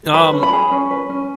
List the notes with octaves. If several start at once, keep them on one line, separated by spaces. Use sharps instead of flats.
B4 B5
C#4
B5
G#4
C#4
B4
C#4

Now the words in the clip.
Um,